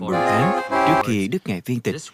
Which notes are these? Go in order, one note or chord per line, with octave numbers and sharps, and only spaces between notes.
C4 F4 G#4 D5
D#5
C#5
C5
C#4 E4 G4 C5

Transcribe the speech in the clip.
10 tháng trước khi Đức Ngài viên tịch.